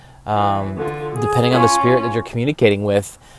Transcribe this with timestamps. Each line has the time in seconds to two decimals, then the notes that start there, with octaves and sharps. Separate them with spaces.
0.33 E3
0.77 D3 F4
1.14 G#4
1.50 C#4 F4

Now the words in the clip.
um, depending on the spirit that you're communicating with,